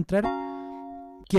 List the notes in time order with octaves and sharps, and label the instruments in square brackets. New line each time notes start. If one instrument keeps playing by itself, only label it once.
[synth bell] C#4 F#4 F5 A#5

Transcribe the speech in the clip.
entrar, que